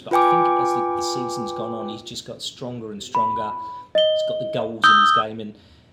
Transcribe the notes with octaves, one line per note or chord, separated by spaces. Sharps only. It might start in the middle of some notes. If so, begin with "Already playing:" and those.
F4 B4 G5 G#5 D6
B5
D#5 G7
D#6 E6 G6 G7